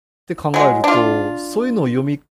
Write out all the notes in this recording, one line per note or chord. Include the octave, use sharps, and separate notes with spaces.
F#3 G#3
D4 F4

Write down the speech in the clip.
て考えると、そういうのを読み